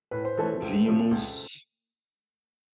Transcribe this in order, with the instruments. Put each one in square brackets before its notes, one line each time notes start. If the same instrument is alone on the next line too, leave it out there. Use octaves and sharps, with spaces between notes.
[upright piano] A2 [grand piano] B4
[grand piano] C5
[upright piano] E3 A3 C#4 [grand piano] A4 B4
[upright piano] C#2
C3 F3 A3
C#2